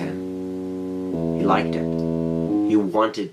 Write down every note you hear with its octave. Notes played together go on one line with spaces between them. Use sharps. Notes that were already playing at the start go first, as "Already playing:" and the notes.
Already playing: F#2
E2
G#2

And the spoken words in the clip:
him. He liked it. He wanted